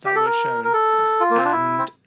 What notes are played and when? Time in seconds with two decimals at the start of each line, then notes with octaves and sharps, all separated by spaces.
0.05 G4
0.16 A4
0.26 A#4
0.64 A#4
0.73 A4
1.20 F4
1.31 A#3
1.37 C4
1.45 D4
1.52 E4
1.78 C4